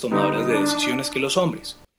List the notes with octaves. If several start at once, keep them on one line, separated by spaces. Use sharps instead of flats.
D3 G3 B3 D#4
D4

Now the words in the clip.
tomadoras de decisiones que los hombres.